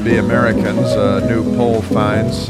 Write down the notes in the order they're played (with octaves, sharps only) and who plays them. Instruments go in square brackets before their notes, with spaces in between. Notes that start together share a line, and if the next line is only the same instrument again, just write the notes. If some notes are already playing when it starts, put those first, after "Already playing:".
Already playing: [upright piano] G#2
F#3 B3
G#2 C#5
F#3 B3
B2 C#5
D#5
C#5
G#3 B3
B2 D#5
G#3 B3
F#2
C#3 G#3 B3
F#2 E5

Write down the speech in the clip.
be Americans. A new poll finds